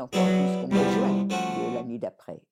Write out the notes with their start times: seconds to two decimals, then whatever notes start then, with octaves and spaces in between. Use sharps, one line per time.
0.13 F#3 G3 B3 E4 G#4
0.71 E2 C3 F3 G3 G#3 B3
1.30 F3 A3 C#4 F#4